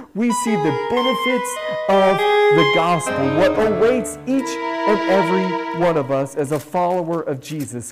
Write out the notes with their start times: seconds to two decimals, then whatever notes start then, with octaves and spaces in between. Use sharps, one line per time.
0.30 B5
0.47 G#4
0.67 A#4
0.97 C6
1.30 B4
1.56 D#5
1.92 G4
2.19 G#4
2.58 C6
3.06 G2 C4 G#4 D#5
3.23 D#4
3.54 D2 D3 E5
4.33 E4 A#4